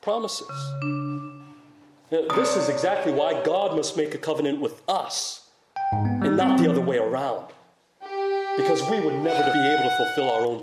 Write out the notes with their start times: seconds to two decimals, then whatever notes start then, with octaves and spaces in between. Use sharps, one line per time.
0.09 C#6
0.49 C#3
0.82 D4
2.30 C3 D4 C#5 D#6
5.76 G5
5.92 G#2
6.05 B3
6.22 G3
6.41 C4
6.59 F3
8.03 G4
9.26 F#5